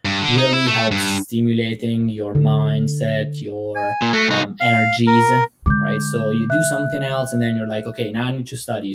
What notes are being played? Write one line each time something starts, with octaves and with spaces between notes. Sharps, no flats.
G2
D3
D#4
E4
A3
G2
D3
G#5
A#2
A3 F#4
C2 D#4 F#4
F5
A#4
D3 G#3 D6 G6
E5 F#6